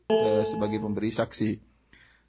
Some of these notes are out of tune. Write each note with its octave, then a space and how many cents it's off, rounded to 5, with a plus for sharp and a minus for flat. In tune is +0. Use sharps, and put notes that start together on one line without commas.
A3 +0 G#5 +40